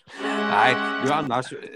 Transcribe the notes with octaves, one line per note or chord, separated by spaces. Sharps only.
G#3 C#4 G4 E5 F#5